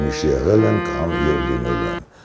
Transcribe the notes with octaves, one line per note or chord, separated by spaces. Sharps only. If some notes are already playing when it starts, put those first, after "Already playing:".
Already playing: D#3
F3
F3
F3